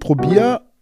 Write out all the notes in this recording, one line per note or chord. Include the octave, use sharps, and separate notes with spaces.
C2 B2 G3 F#4
G4